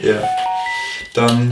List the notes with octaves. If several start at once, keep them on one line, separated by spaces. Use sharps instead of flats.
F#5
A#5
B6